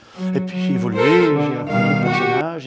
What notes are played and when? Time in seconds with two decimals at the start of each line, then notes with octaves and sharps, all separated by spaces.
0.17 F#3
0.52 F#3
0.94 A4 A#4 C5
1.36 D3
1.69 B2 D#3 G3 F5
2.06 F#4 G4